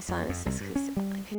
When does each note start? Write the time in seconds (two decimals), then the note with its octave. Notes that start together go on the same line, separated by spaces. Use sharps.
0.09 F2
0.29 F2
0.46 C2
0.61 G2
0.76 C#4
0.97 G3